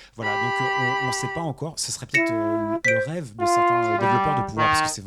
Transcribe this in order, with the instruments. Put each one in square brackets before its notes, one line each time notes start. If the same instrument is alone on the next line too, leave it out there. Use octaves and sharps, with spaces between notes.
[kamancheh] G4 B5
[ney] E4 [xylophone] A#6 C#7 E7
[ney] C5 [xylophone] B6 D7
[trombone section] F4
G3
D#3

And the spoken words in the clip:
voilà, donc euh, on ne sait pas encore. Ce serait peut-être euh, le, rêve de certains euh, développeurs de pouvoir, parce que c'est